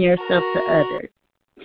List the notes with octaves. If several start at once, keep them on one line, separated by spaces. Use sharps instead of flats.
F#4 A#4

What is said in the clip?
yourself to others.